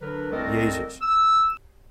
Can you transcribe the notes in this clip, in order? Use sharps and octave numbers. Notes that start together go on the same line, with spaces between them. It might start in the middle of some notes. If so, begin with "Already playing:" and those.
D3 F#3 D4 A#4 B4
C2 A3 C4 A4 A#4 D#5
E6